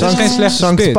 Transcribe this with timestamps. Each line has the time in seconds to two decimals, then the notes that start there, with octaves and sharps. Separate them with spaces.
0.07 B3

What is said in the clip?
Het is geen slechte Sankt spits.